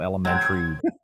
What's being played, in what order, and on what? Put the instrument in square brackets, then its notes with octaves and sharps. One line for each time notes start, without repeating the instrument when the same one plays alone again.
[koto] F#3 C4 [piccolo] G#6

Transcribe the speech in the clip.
elementary